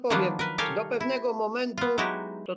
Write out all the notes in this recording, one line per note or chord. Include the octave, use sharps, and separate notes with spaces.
D#3 F3 F#3 A#3 B3 D4
A#4 B4
G4 A4 A#4 C#5 F5 G#5
E4
B3 F4
F#3 G#3 D#4 E4 F#4 G4